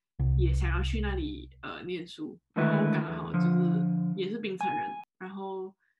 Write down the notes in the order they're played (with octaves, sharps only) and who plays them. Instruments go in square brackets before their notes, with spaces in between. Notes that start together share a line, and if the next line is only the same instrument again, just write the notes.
[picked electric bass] C2
[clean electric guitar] D3 D#3 G#3 A3 E4 B4
E2
D3 F3
G#5